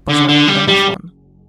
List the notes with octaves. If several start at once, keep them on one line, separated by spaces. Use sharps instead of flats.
D3
D3
G3
G3